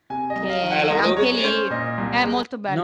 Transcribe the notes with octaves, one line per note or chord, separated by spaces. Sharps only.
C3 G#5
D#5
C2
D#5
F5
D#3
F#5
C2 D#5
G#3 C#5
C#4 C5
A#2 D#5
C2
G#3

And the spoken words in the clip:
che eh, anche lì è molto bella.